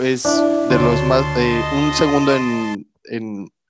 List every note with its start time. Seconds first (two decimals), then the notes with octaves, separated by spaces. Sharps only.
0.25 D4 E4
0.70 D2 C#5 A5 C6
1.55 D#5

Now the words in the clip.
es de los más, eh, un segundo en, en,